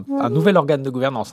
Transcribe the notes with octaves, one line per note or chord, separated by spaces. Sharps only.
C#4
G#4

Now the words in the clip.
un, nouvel organe de gouvernance.